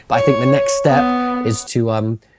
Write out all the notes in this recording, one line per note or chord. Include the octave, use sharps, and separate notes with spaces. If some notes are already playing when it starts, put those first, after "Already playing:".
C#5
B3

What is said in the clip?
But I think the next step is to um,